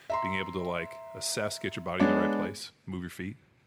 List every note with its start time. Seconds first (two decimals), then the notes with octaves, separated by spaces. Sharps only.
0.10 E5 A#5 C6
2.00 G#3 B3 D4 C#5